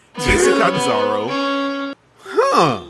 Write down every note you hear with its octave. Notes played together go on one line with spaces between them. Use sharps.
B3
C#4
B3
C#4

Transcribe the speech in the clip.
Kacy Catanzaro. Huh.